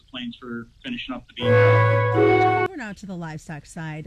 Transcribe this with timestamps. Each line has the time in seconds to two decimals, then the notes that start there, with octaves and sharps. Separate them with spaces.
1.42 A2 B4 C#5
2.15 E4 F#4 G#4 F#5